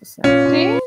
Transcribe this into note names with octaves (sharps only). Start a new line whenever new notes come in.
A#2 C#4
A#2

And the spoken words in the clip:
O sea. Sí, sí,